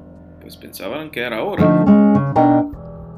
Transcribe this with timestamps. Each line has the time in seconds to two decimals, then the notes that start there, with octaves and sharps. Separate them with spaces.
1.58 D3 F3 A3 D#4
1.86 G#3 C#4
2.15 C#3
2.36 B2 D4 D#4 A#4 G5